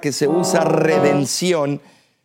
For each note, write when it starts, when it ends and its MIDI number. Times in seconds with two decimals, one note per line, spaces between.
0.24 0.87 54
0.24 0.76 57
0.24 0.76 63
0.24 0.76 67
0.90 1.13 45
0.90 1.17 54
0.90 1.21 55
0.90 1.13 58
0.90 1.13 64